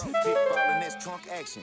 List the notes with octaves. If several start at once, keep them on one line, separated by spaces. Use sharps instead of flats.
E5
A4
C#5
C5
G5